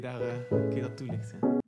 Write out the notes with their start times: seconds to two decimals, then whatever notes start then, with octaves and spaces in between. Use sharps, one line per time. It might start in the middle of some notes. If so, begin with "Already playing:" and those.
0.20 B4
0.51 A2 G#3 C#4 B4
1.43 B2 G#3 C#4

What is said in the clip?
daar, eh, kun je dat toelichten?